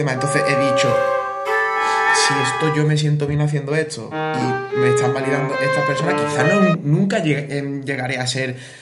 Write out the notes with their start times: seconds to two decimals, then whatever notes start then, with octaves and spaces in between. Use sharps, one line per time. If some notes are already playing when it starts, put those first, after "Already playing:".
0.15 G4 C#5
0.86 C5
1.46 G4 A4 B5
1.78 G#5
4.11 D#3
4.44 G4
4.74 G#4
5.19 C3
5.52 C5
6.02 D3
6.41 D#5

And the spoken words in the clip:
demás. Entonces he dicho, si esto yo me siento bien haciendo esto y me están validando estas personas, quizás no, nunca em, llegaré a ser